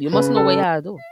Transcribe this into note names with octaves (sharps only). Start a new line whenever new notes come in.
C#3 B4
A4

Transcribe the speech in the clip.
You must know what I do.